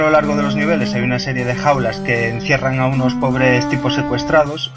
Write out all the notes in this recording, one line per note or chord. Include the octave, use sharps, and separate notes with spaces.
G#3
G3
B3
D4
D4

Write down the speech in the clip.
lo largo de los niveles hay una serie de jaulas que encierran a unos pobres tipos secuestrados